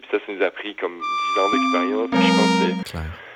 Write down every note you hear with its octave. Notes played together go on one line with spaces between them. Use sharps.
D6
C4
F#3 G#3 C4 A#4